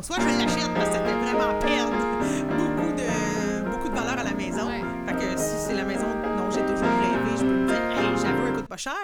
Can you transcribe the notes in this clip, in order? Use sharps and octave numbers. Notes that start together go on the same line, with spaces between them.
A#2 G3 A#3 D4 F4
F3 A#3 D#4
F3 G#3 D#4 G4
A#3 F4 G#4
G#3 D#4 A#4 D#5
A#3 D4 G#4 D5
A#3 F4 G#4
C3 D#3 G3 D4
D#3 G3 A#3 D4 F4
F3 G#3 D4
D3 F3 A#3 D#4
F3 G#3 C4
C4 F4 A#4
A#2 G#3 C4 F4
C3 F3 A#3 D4
A#2 G3 A#3 F4
C3 F3 A#3 F4 A#4
C3 F3 C4 D#4 A#4
D#3 G#3 D#4 G#4 D#5
G#3 C4 G4
A#3 D#4 G4
A#3 D#4 G#4
G3 C4 D#4 G4
C3 F3 A#3 F4 A#4
A#2 G3 C4
C3 G3 C4
A#3 F4 C5 D#5
A#2 G3 C4 F4 G#4
D3 G3 C4 F4 A#4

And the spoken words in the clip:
Soit je l'achète parce que ça fait vraiment perdre beaucoup de, beaucoup de valeur à la maison. Ouais. Fait que si c'est la maison dont j'ai toujours rêvé, je peux me dire, hey, j'avoue, elle coûte pas cher.